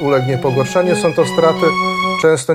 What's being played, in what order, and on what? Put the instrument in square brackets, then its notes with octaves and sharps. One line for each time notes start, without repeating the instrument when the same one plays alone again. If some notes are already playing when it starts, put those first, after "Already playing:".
Already playing: [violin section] F#5
[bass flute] D#3
F3
[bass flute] F3 [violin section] G#5
[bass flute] G#3
F#3
[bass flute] G#3 [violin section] G#5
[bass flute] F#3 [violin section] B5
[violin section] C#6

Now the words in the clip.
ulegnie pogorszeniu. Są to straty często